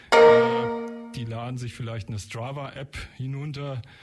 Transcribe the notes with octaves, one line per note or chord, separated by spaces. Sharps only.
A#3 A#4 D#5